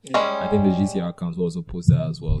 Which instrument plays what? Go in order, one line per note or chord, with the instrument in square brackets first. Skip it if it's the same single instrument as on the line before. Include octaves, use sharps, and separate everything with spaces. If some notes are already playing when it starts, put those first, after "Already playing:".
[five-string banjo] G3 G#3 C#4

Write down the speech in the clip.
Yeah. I think the GCR account will also post that as well.